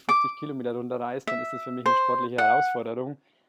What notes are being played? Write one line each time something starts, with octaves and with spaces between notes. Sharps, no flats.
D6
E5
C5
F#5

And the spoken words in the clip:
mhm. 50 Kilometer runterreise, dann ist das für mich eine sportliche Herausforderung.